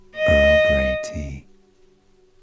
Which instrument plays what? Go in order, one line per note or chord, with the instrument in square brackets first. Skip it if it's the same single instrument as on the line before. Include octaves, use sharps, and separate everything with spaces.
[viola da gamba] D#5